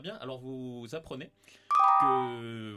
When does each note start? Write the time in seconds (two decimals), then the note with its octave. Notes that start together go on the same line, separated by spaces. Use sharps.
1.71 D6
1.75 D#6
1.79 G5
1.84 B5
1.88 A#5